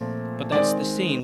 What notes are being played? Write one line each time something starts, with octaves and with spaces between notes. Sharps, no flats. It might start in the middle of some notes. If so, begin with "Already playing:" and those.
Already playing: A#2 F3 A3 C4
D#3 G#3 C4 D5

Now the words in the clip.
but that's the scene.